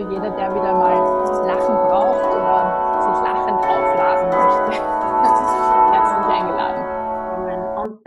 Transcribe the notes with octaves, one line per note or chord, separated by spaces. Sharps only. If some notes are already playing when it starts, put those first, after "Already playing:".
Already playing: G#3 B3 D#4
B2 C#4
F#3 A3
C#4
C#3 B3 D#4
G#3
A2 A4 C#5
E3 G#3
C#5
B4
D#3 F#4 A4
A3
D#3
A3
C#3 F#4 A4
F#3 A3
D#3 G#4 B4
A3
B2 A4 C#5
G#4 B4
A3
F#4 A4
D#3 F#4 A4
E4 G#4
G#3 F#4 A4
D#4 F#4
A2 C#4
F#3 A3